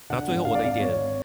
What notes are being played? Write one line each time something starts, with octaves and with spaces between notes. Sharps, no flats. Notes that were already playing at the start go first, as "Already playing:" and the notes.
D3 F#5
G#1
D3 F5
D5
G#1 F5
G#1 C#5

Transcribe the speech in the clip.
那最后我的一点